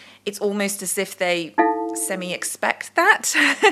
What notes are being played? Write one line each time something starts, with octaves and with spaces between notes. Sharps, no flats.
D#4 E4 A4 F5